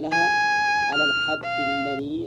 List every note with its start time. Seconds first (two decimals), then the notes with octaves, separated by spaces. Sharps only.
0.11 G#5
0.94 F6
1.43 F5